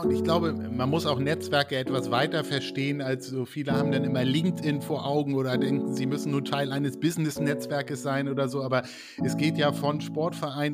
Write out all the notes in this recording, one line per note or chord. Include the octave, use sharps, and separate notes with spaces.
F#2 F#3 A3 F#4
F#3 C#4 E4 B4
A2 E3 B3 A4 C#5
F#3 A3 C#4
B2 B3 A4 C#5
A2 E3 C#4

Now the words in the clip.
und ich glaube, man muss auch Netzwerke etwas weiter verstehen, als so viele haben dann immer LinkedIn vor Augen oder denken, sie müssen nur Teil eines Business-Netzwerkes sein oder so. Aber es geht ja von Sportverein